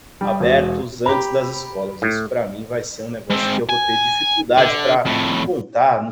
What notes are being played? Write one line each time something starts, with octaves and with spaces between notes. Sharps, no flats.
G3
E1
G4 A#5 B5
A2
G#2 C4
G#5
D3
F2 A2